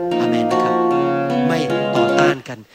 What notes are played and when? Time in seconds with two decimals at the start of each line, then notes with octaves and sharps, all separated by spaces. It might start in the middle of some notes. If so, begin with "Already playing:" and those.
Already playing: F3
0.11 A#3 D#4
0.50 F3 F#4
0.91 C#3
1.30 B3
1.70 G#3 F4
1.96 F4
2.09 C#3